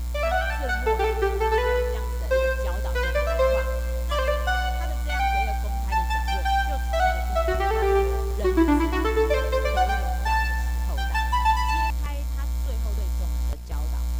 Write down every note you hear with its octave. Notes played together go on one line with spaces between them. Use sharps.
D5
E5
F#5
G5
A5
F#5
A4
G4
A4
G4
A4
A4
B4
C5
B4
C5
D5
E5
C5
D5
C5
D5
F#5
F#5
G5
A5
A5
G5
G5
E5
F#5
E5
F#4
G4
A4
G4
F#4
E4
D4
E4
F#4
A4
A4
D5
C5
C5
D5
F#5
G5
A5
G5
A5
B5
A5
B5
A5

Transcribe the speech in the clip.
他最末了的呃这样子的一个教导跟谈话。那他的这样子的一个公开的讲论，就从他的第一句话说：“人子得荣耀的时候到了。”揭开他最后对众人的教导。